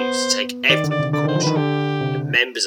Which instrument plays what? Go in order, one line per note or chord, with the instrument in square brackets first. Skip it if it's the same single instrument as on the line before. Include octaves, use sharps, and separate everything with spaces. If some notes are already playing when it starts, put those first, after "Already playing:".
Already playing: [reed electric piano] B3 [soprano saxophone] C5
[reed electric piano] D#3 [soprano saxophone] D5
[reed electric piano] D3
[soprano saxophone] D5
[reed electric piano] C3
[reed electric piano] D3 [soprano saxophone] D5
[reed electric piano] D#3 [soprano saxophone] C5
[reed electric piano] F3
[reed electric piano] D#3 [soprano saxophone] B4
[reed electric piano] D3 [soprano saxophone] G4
[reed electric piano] C3